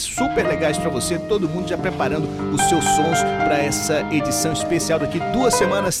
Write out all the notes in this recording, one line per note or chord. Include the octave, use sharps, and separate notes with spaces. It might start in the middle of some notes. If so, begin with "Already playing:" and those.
D#3 F5
F2
D#5
D#3
F5
F2
D#3
F2
D#3
F2
D3
G2
D3
G2
D3 G5
G2
G5
D3
F5
G2
D#3 F5
G#2
D#3
G#2
D#3 D5
G#2
D#3 D#5
G#2
D3 D#5
G2 F5
D3 F5
B4
G2 C5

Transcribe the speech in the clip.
super legais para você, todo mundo já preparando os seus sons para essa edição especial. Daqui duas semanas